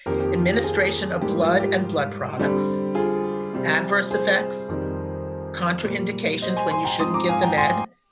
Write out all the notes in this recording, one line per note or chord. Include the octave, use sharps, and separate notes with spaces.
F2 D#3 A#3 G4 A#4
G4
F4
G4
F4 G#4
G#2 G3 A#3 G4
F4
G4
D3 G3 C4
F4 G#4
C3 G3 C4
G#4 C5
F2 D#3 G3 C4
A#2 G3 A#3
C5 D#5
G#5 C6
G#5 C6
G5 A#5
G#2 F3 C4 C6 D#6
A#5 D6
F5 G#5
G5 A#5
G#5 C6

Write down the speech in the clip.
Administration of blood and blood products, adverse effects, contraindications when you shouldn't give the med,